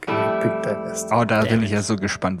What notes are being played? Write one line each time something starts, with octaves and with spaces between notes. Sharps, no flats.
F2 G3 A3 E4